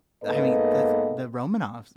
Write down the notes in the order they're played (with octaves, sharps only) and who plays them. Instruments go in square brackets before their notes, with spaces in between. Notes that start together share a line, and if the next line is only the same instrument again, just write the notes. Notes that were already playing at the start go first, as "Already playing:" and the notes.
[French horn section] G#2 A#3 B3 A4 B4 D#5